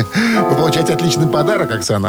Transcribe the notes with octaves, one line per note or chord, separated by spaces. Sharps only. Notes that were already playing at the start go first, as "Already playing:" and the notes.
Already playing: C4 G#4 B4
F3 B3 E4 A4
E4 B4 E5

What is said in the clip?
Вы получаете отличный подарок, Оксана.